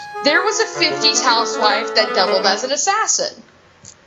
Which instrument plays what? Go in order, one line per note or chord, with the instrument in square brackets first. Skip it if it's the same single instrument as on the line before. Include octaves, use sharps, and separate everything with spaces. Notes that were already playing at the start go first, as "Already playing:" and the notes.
Already playing: [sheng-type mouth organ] G#5
G#4
B4
F4
[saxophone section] D3 [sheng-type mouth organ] F4
[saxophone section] C#3
[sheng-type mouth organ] D4
[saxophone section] A3
[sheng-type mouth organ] A3 [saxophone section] B3
[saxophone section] C#4
[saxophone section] B3 [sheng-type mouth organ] A4
[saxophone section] C#4
[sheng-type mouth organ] A3 [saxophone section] B3
[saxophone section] C#4
[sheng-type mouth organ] A4
[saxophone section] B3 [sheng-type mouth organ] G#4
[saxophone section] B3
[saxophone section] A3 [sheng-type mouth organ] B4
[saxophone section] G#3
[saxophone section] A3 [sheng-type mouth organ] D4
[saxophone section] G#3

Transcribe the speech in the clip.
there was a 50s housewife that doubled as an assassin.